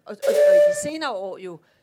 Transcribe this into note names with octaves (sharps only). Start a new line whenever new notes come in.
C#5
A4
D5